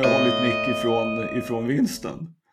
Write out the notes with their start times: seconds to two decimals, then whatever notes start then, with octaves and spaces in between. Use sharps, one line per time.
0.04 A2 D#5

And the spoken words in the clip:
har hållit Nick ifrån, ifrån vinsten.